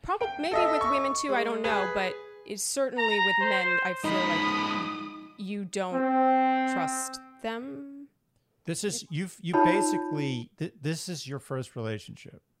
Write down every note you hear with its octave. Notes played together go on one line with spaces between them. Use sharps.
G5
A4 D#5 E5
C#6
G#3
G#4 B4
A#5
C5
F3 G#3 D#4 B5 D#6
C4
D#4 F4 C#5 A5 B5